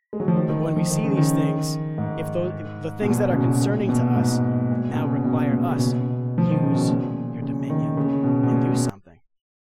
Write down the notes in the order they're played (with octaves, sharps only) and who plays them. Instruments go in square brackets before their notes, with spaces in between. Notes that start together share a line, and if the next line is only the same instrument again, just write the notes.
[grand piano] G#3
F#3
F3
D#3
D#3
D#3
F3
D#3
C#3
D#3
G#2
B2
A#2
C#3
B2
A#2
B2
G#2
A#2
B2
C#3
B2
A#2
C#3
B2
F3
D#3
C#3
B2
A#2
C#3
D#3
C#3
B2
B2
A#2
A#2